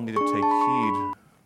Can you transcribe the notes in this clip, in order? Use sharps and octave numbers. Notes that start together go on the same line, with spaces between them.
D4 G#4 C#6
A5
B5
C#6
B5